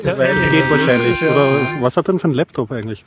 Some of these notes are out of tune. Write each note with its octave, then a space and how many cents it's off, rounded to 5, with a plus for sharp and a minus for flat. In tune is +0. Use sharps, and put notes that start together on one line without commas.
D#4 +15 G4 +0
F4 +5 G5 +0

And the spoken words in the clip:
Weil es geht wahrscheinlich. Ja. Oder was hat er denn für ein Laptop eigentlich?